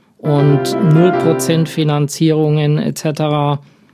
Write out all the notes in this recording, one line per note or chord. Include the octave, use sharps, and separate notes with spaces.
D4 E4
C3 G4
F4
G3
E4
A#3
D4 F4
C3 E4 G4